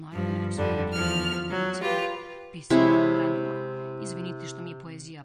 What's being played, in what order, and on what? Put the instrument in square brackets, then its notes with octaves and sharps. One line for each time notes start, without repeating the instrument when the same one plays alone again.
[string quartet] G2 F3
F2 D3 G3
E2 F3 F6
F#3
F4 G4 B4
[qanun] C3 G#3 E4 C#5